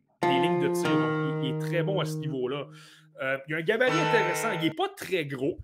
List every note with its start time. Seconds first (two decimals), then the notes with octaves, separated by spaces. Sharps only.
0.23 F3
0.85 D#3
3.87 D#3 A4 B4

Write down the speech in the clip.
des, lignes de tir. Donc, il, est très bon à ce niveau-là. Euh, il a un gabarit intéressant. Il n'est pas très gros.